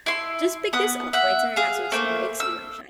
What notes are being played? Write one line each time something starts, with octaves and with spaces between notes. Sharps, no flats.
E4 C6
B3 B4 D#6
E5 F#5
G#4 F5
A3 A#3 C5
E6